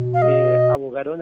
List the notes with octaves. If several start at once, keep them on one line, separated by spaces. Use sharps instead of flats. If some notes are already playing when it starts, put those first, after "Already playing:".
Already playing: B2
F5
D#5